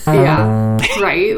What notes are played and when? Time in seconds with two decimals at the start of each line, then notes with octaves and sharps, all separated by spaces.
0.07 D#3
0.17 C#3
0.27 D#3
0.38 A2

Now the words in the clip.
Yeah, right.